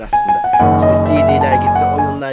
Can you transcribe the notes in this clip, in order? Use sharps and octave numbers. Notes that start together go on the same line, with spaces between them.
G#5
G#5
F#5
G#5
F#1 F#2 D#3 F#5
D#5
E5
E5
F#5
A5
G#5
G#5
F#5
G#5